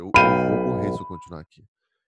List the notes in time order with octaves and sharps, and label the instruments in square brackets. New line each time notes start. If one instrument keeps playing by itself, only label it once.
[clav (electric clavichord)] B1 F5 G5 [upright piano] B5 D#7